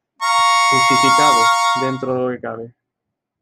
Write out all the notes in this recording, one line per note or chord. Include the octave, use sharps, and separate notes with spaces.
F5 A#5 C#6